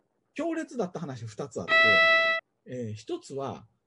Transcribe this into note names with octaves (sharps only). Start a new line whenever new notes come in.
E5